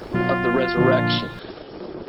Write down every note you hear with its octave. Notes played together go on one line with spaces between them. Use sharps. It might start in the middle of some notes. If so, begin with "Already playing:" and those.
B2 F#3 F4
A#2 D3 F3